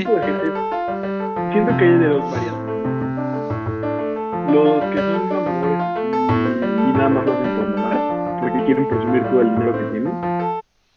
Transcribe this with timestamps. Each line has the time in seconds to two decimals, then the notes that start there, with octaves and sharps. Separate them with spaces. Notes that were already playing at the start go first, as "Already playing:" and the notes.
0.05 F4
0.22 G3
0.38 G3
0.55 A4
0.72 F4
0.88 G3
1.03 G3
1.20 A4
1.36 F3
1.53 F4
1.69 C3
1.85 D4
2.02 F3
2.18 A4
2.35 A2
2.52 C4
2.68 A3
2.85 C3
3.01 C3
3.17 D4
3.33 A3
3.50 A2
3.66 A2
3.83 D4
3.98 A3
4.16 A4
4.32 F3
4.48 D4
4.65 F4
4.81 G3
4.97 G3
5.14 A4
5.30 D4
5.46 F3
5.63 F3
5.79 F4
5.95 A3
6.13 A4
6.29 A2
6.45 C4
6.62 G3
6.78 A4
6.95 A2
7.11 C4
7.27 D4
7.44 G3
7.60 G3
7.77 A4
7.92 D4
8.09 F3
8.26 F3
8.42 A4
8.58 A3
8.75 A4
8.92 A2
9.07 F4
9.24 G3
9.40 F4
9.56 A2
9.74 C4
9.90 C4
10.05 F3
10.23 F3
10.39 A4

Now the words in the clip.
tipo de gente, siento que hay de dos variantes, ¿no? Los que son mamadores así y nada más lo hacen por mamar, porque quieren presumir todo el dinero que tienen.